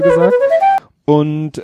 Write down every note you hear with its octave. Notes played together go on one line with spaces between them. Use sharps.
C#5
B4
B4
B4
C#5
E5
G5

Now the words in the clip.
gesagt. Und